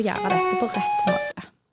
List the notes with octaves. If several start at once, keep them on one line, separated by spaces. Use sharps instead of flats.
G#4
F#4
G#5
D5